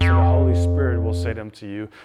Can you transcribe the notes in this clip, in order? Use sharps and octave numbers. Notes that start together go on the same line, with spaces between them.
F2